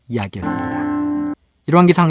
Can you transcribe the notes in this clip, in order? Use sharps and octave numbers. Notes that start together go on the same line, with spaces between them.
F2 A2 D3 C4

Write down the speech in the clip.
이야기했습니다. 열왕기상